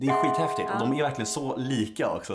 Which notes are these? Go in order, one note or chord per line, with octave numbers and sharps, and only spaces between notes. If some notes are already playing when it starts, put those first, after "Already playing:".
G#4 D#5 E5 F#5 C6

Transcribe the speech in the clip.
Det är skithäftigt. Och de är verkligen så lika också.